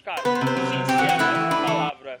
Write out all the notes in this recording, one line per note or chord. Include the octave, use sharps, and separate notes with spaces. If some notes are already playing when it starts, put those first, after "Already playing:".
C5
B3 B4
C5
C3
C5
F#3
C3
C4 G4 G5
F#4 F#5
E3
F#4 F#5
A3 E4 E5
E3
D4 B4
E3 A4